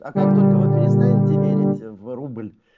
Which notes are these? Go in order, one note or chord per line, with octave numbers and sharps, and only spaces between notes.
A#2 D3 G3